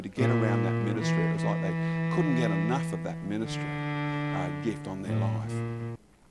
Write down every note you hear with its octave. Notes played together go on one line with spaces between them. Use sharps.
A#2
E3
E3
D3
A2
A#2